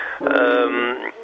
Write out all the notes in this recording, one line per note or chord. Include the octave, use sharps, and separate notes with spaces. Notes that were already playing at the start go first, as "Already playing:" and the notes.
C#4 D4 F4 G#4 A4 C5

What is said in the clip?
Ähm,